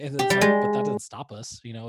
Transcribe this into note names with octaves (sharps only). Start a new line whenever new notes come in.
G4
G3
G#3